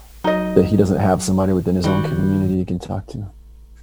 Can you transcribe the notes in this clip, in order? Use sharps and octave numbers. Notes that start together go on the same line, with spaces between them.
F#3 D#4 D#5
D#3 G3 F#4